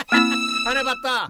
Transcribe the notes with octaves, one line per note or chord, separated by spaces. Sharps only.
A#3 C4 E4 E6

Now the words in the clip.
안 해봤다!